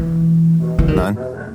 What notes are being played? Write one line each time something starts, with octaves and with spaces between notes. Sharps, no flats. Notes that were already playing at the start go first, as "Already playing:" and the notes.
Already playing: E3
E3
D#3